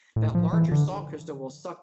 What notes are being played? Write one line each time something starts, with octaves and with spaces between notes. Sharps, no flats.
A2
F3
E3
D3